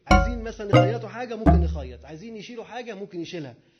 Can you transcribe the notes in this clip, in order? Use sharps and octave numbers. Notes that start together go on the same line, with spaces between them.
G1 D#2 C#5 F#5 C6 F6
B2 D#4 C5 F5
D2 E3 F3